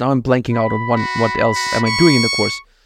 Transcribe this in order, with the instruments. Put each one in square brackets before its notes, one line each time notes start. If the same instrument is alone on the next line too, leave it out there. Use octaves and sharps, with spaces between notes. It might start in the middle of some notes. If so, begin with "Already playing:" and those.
[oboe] B5
[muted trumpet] F#4
F#4
C#6